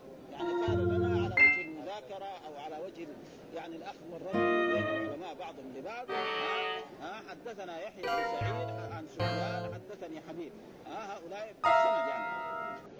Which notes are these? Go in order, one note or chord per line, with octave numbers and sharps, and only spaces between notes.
F4 A#5
F#2 A2 F4
C7 E7
G3 A#3 F4 D#5
A2
F#3 G4 A4 D#5 F#5
G4 B4 F5
A#4
A2
A2 F3
E5 F5 A#5 D#6